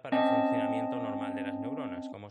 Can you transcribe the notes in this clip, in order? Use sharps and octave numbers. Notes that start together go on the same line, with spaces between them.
C4 C#4 D#5 A5